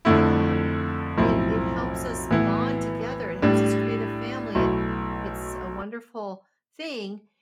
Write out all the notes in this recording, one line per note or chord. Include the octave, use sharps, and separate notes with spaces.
F2 D3 A3 E4
B1 A2 F3 C4 E4
A2 E3 B3 E4
A2 G3 D4
B1 B2 A3 E4